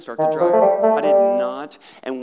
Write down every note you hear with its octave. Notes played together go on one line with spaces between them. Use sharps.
D#3
F3
A3
G3
A3
G3